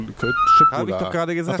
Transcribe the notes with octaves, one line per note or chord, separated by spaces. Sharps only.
F6
D#6
E6